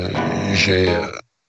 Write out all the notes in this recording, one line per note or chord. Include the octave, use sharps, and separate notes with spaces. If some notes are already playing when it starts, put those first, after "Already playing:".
G1 D#2 C#3 E3 B4 F#5
G#3 D#4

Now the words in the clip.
že